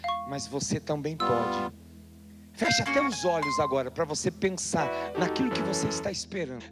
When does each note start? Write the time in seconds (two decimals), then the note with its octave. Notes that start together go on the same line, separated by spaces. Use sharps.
0.04 F5 C#6
1.20 G3 B3 F4 E6
2.65 F5 G6
2.86 A#3 C#4 F#4
3.12 G#5
3.42 C6
4.79 E4 F#4 B4 D5
5.15 D#4 F#4 G4 A4
5.51 F#2 E3 C#4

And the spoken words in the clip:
mas você também pode. Feche até os olhos agora para você pensar naquilo que você está esperando.